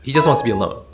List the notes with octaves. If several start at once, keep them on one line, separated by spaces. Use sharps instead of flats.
B5
E5
G#5